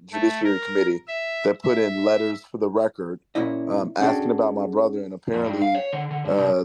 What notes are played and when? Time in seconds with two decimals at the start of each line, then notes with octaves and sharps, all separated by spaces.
0.13 A3
0.44 A#4
1.07 E5
1.63 E5
3.35 A#2 A#3 C#4 E4 D#5
4.01 C#4 D4 F#4 G#4 A4 G5
5.34 F2
5.45 G2
5.62 F5
5.75 C#5
5.93 D3
6.11 D3
6.25 G2
6.38 C2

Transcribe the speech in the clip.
Judiciary Committee that put in letters for the record um, asking about my brother, and apparently uh,